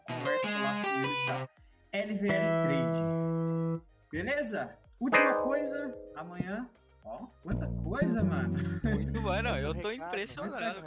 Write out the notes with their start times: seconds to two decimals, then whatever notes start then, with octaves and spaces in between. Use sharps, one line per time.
0.10 B2
0.25 C5
0.44 G#3
0.84 G4
1.04 B4
1.27 C3
2.29 E3 E5
5.12 D#4 G#4 B4 C5 D5 D#5
7.51 A#1
8.01 F3 G#3
8.19 F#2 E3 F#3
8.84 C#2